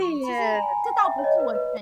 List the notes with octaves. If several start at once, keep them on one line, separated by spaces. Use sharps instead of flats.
C#6
B5
G#5
A#5
G#5
G5
E5
C#5
D#5
B4
B4